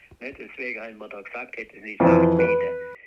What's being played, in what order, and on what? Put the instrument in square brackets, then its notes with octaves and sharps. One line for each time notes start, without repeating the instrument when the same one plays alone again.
[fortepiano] F2 E3 C4
B4